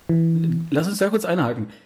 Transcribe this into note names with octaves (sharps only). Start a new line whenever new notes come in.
E3